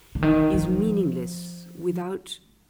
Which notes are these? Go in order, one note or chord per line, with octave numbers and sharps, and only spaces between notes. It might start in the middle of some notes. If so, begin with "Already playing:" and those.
D3
D#3
F3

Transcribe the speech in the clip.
is meaningless without